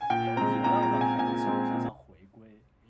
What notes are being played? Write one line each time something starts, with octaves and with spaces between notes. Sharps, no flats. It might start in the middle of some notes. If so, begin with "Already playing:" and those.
G#5
A#2 G5
G#3 C4 A#5
A#2 A#5
A#5
G#3 C4
G#5
A#2 G#5
G#3 C4
A#2